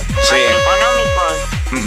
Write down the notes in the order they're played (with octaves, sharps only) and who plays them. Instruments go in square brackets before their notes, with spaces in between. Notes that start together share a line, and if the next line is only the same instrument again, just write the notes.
[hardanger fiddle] C#5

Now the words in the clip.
Sí. macroeconómicos